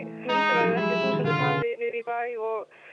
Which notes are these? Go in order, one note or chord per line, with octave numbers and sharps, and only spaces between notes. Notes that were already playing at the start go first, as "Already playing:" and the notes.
Already playing: E3 A3 A#3
G#3 D#4
F3
F#3
G3
G#3 E4
G#3
D#3
D3 F4
C#3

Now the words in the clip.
hundraðu ekki þúsundu tali nýri í bæ og,